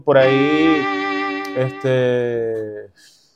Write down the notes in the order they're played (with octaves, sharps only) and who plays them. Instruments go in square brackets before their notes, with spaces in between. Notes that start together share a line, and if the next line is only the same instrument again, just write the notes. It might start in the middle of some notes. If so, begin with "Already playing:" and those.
[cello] D4 G4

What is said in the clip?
Por ahí, este.